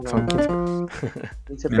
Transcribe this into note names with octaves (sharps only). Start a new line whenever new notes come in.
A#2
F3
D4
F3